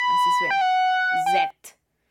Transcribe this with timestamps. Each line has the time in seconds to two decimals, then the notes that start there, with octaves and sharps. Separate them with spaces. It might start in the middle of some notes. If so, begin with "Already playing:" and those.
Already playing: B5
0.51 G5
0.61 F#5
1.26 G5